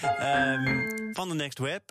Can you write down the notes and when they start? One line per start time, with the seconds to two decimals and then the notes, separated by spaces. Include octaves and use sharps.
0.03 G#4 F5
0.33 C4 G6 G#6
0.67 A3 C7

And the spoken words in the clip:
Um, van de Next Web.